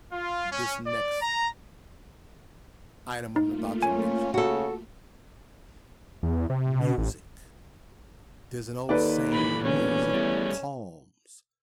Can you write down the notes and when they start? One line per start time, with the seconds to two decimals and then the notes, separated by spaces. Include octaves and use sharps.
0.12 F4
0.52 C#4
0.86 D5
1.21 A#5
3.36 A3 A#3 D#4 F4
3.82 C#4 G#5
4.34 C#3 F#4 A4
6.23 E2
6.50 C3
6.80 B2
6.98 A1
8.89 D#2 A4 B4 D5
9.33 A#2 E3 B5
9.64 E1 C#4
10.13 E2 G3 A3